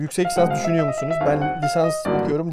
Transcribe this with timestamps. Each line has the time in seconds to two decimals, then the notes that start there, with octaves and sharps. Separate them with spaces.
0.25 F5
0.36 C2 B2 G#3 C4 F#5
0.50 F5
0.64 E5
0.79 E5
0.88 D#5
0.98 E5
1.10 E5
1.20 D#2 D3 G3 C4 F5
1.41 F#5
1.63 F5
1.84 D#5
2.05 A1 G2 D3 F#3 A#3 D5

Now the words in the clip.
Yüksek lisans düşünüyor musunuz? Ben lisans okuyorum.